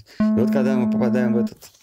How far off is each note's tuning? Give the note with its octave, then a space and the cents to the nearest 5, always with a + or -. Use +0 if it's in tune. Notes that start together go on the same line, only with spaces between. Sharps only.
A3 -30